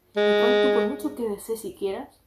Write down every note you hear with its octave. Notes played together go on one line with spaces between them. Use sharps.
G#3